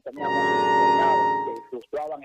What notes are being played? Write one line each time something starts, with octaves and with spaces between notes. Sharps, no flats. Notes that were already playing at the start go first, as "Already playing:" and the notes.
A1 F#2 D3 G#4 A#5